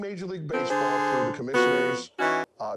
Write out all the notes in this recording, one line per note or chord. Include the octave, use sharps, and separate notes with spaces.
F3 B3 C4
D3 G#4 C5
F2 B3 F#4
E3 C#4 D#4 F#4